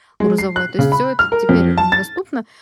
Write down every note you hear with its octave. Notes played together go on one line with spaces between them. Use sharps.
G#3
C7
F#6
C#3
B5
F6
A#4
F2
A5
A6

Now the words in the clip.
Грузовой. То есть все это теперь доступно.